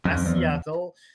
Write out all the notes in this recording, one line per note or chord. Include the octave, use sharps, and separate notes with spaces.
F2
E2